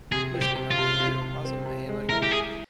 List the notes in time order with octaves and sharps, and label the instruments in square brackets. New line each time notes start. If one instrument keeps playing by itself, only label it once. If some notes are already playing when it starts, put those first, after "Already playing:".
[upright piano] C3 [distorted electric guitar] G#4
[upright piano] C4
[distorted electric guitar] G4
[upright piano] C3
[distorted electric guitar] F4
[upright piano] C3
C3
C3
C4
C3
G#3
[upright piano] E4 [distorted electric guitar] A#4
[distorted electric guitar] G4
[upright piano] E4 [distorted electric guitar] G#4